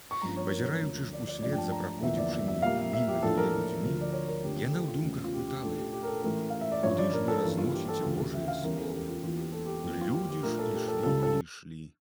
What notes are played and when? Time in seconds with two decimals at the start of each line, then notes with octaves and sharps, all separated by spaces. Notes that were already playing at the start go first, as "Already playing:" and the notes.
0.11 C#6
0.22 G2 F3 A#3 C#4 A#5
0.37 C#5
0.50 A#4
0.64 C#5
0.82 D2 D3 F3
1.13 D5
1.27 D5
1.42 G2 F3 A3 D4 D5
1.52 G5
1.58 A5
1.72 A#5
2.02 E2 D3 F3 A#3 E5
2.18 D5
2.32 E5
2.48 E5
2.62 A#2 G3 A#3 F5
2.78 E5
2.93 E5
3.08 G4
3.23 A2 F3 A#3 D4 A4
3.37 A#4
3.83 D2 D3 F3
4.01 D5
4.13 C#5
4.28 A#4
4.43 F2 D3 A3 D4 G4
4.57 G4
4.67 A4
4.73 G4
4.88 F4
5.03 E2 C#3 E3 A3 C#4
5.24 F4
5.33 G4
5.48 G4
5.63 A#2 A3 D4 A4
5.78 G4
5.93 G4
6.03 A#4
6.07 A4
6.23 A2 E3 A3 C#4 A#4
6.50 F5
6.61 E5
6.72 D5
6.83 G2 F3 C#4 C#5
6.98 D5
7.13 A#4
7.28 A4
7.44 G2 E3 A#3
7.58 F4
7.74 G4
7.89 A4
8.03 D2 C#3 E3 F4
8.18 G4
8.34 E5
8.48 F5
8.63 E2 E3 G3 C#4 A#4
8.79 A4
8.94 G4
9.08 F4
9.23 E2 E3 A#3 F4
9.39 G4
9.53 A4
9.66 G4
9.83 F2 E3 A#3
10.01 F4
10.13 G4
10.29 G4
10.43 A#2 A3 D4 A#4
10.59 A4
10.73 G4
10.88 A4
11.03 C#2 C#3 G3 A4
11.23 A4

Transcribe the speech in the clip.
Пазіраючы ж услед за праходзіўшымі міма яе людзьмі, яна ў думках пытала іх: Куды ж вы разносіце Божыя словы? Людзі ж ішлі і ішлі,